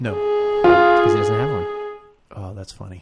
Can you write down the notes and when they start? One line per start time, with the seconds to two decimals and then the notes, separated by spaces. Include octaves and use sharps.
0.10 G#4
0.64 F4